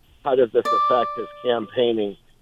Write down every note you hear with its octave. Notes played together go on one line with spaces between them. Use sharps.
D5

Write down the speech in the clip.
how does this affect his campaigning